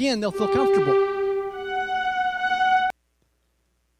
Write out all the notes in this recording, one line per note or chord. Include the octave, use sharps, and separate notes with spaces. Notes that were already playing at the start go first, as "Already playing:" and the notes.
G4
F#5
F#5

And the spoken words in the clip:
in, they'll feel comfortable.